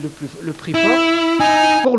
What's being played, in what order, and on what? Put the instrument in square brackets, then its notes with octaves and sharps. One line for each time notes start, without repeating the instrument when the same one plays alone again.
[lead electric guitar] E4
[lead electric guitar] D#4 [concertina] G#5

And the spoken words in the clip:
le, prix fort pour